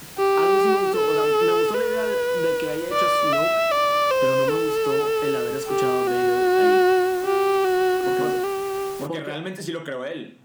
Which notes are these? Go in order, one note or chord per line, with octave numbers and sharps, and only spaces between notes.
G4
A4
B4
D5
E5
D5
C5
A4
G4
F#4
G4
F#4
F#4
G4